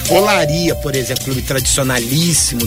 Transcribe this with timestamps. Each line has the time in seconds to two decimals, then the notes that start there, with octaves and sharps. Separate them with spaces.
0.08 D5 D#5 F#5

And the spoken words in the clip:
Olaria, por exemplo, clube tradicionalíssimo